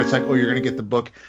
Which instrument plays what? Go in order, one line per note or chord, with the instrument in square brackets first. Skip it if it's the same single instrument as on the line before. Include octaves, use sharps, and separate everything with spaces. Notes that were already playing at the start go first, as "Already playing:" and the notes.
Already playing: [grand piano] A#3 C#4 [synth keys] C4 G4 A#4 C#5
[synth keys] C#5
C4
G4